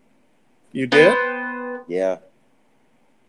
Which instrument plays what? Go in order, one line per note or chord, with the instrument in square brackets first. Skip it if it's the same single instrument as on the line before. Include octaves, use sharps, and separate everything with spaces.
[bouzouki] B3 B4 C5 G5